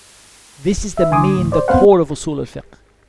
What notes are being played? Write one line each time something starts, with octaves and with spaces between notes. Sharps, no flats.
B4 E5
C2 D3 G#5 C6 D6 D#6
G#1 D2 A2
C5 D5
B3 C4 B4 C5 F5 F#5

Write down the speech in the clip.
this is the main, the core of usul al fiqh